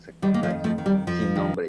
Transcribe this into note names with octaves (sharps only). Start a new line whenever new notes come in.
D#3 G3
A#3
F3 A3
F2
F3 A3
D#3
G3
F2 F3
D#3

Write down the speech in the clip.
Second Life, sin nombre